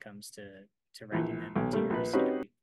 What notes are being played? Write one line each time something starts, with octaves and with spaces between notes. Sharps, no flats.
A#1 E3
B1
G3 A3 A#3
A#1 B4
C4 C#4 D#4 F#4 G4 B4